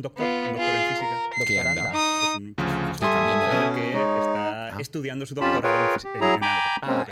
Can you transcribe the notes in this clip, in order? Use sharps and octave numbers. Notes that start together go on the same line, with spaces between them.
B3 F4
F4 G#4
A#4
C7
D#4 D#6
D2 C#3 F3
G3 A4 E5 G#5 C6 D#6
B2 C#4
G#3 D#4 C#5
F2 C#4 F4 G4 A5 B5
F4 G#4 A#4 B4 C#5 G5
G4
F#3 E4 G#4 A#5
G5 G#5 A#5 B5 D6 G6
G#3 A#3 C4 C#4